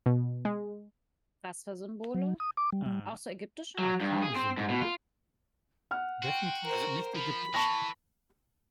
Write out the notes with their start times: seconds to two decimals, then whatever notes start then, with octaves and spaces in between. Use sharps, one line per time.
0.06 B2
0.45 G#3
2.14 F#3
2.40 D#6
2.57 D6
2.72 G3
2.86 G3
3.78 F#3
4.01 G2
4.22 G#4
4.36 C4
4.57 G#2
4.70 B2
4.81 F4
5.91 F#5 F6
6.23 F#4 G5 C6
6.64 A#4 C5
7.16 F3 B5
7.54 E3 A5 C#6 A#6